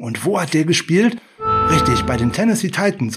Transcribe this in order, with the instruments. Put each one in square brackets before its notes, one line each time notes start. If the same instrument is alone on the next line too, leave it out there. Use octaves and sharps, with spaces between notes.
[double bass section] G#1 E2 B3 [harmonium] A4